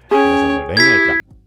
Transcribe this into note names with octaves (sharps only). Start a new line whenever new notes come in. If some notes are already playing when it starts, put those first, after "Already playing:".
C#4 G#4 C#5 G5
E4 G4 G#6 B6